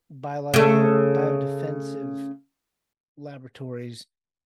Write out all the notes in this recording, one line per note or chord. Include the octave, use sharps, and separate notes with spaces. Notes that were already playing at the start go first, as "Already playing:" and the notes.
C#3 A3